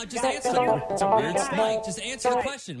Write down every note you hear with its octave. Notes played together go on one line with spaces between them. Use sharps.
C4
B3
B3
A3
G3
G3
A3
G3
A3
B3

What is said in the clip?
Uh, just guys, answer if the. you- It's a weird guys, stat. Mike, just answer the question.